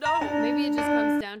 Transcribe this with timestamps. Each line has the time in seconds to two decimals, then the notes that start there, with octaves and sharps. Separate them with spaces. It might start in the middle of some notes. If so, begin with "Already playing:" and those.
0.05 A#5
0.21 D4
0.78 D4